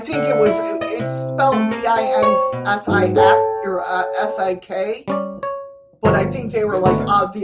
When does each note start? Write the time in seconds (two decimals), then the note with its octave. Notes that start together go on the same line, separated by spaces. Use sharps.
0.12 D3
0.46 E4
0.81 D#5
0.99 C3
1.52 A3
1.71 A#3
1.96 C4
2.22 C#5
2.52 B2
2.87 G#2 F#3
3.16 A4 C#5 G5 A5
5.08 G3 C#4 D5
5.43 C#5
6.05 G1 B2 F3 A#4 C#5 A#5
6.86 G#1 D3 A3 B3 D#4 F#4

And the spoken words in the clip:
think it was, it's spelled V I N S I K or uh, S I K, but I think they were like Vincent. uh, the